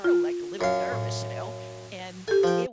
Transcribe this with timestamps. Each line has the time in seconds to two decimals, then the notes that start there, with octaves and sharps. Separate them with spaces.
0.04 F4
0.61 F#2 F5
0.92 A2
2.28 G4 A4 G#5
2.43 F3 G5